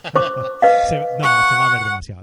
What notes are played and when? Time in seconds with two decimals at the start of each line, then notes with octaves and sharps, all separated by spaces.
0.16 C5 C#6 D6
0.62 B4 D#5 F5
1.23 F#5 C#6